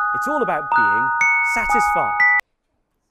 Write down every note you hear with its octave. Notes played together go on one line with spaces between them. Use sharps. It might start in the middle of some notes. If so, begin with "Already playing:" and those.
Already playing: G#5 D#6 F#6
A#5 D#6 F#6
C#7
G#5 D#6 F#6
B6